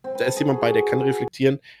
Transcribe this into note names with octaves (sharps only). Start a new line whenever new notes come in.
C4
B4
A4
G#4
F#4